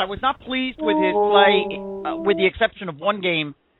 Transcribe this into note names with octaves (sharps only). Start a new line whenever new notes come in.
D#4
G#3
G3
E4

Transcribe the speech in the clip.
I was not pleased with his play, uh, with the exception of one game